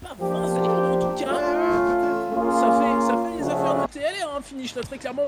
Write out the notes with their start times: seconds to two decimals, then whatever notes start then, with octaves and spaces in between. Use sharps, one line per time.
0.17 F3 A#3 D4 G4 C5
1.25 A3 C#4 F4
2.31 A#3 C#4 F4 G#4
3.38 C#3 F3 A3 D4 F#4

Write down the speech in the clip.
Oh, pas 20 Magnifique. secondes en tout Ouais, cas. ouais, peut-être. Ça fait, ça fait les affaires de TLR, hein, finish là très clairement.